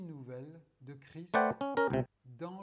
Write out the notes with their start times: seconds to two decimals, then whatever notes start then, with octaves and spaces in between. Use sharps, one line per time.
1.34 A3 B4 C5 D5 F#5 G5
1.61 C#4
1.77 C#4 A#4
1.90 C#2 C3